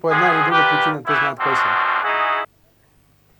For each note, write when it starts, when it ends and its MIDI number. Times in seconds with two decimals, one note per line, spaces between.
0.10 0.47 41
0.10 0.47 59
0.10 0.47 60
0.10 0.47 68
0.51 0.89 46
0.51 0.89 67
0.51 0.89 71
1.06 1.26 52
1.06 1.26 57
1.06 1.26 59
1.06 1.26 64
1.39 2.03 42
1.39 2.03 47
1.39 2.03 53
1.39 2.03 60
1.39 2.03 62
1.39 2.03 66
2.03 2.41 63
2.03 2.41 64
2.03 2.41 66
2.03 2.41 68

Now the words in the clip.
по една или друга причина те знаят кой съм.